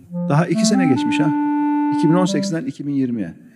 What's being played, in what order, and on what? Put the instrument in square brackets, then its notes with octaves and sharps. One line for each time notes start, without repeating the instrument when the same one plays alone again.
[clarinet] F3
A3
C4
D4
G3